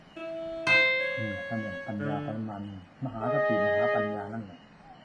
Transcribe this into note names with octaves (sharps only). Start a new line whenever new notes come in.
E4
C5
C#5
D3
G#4 D#5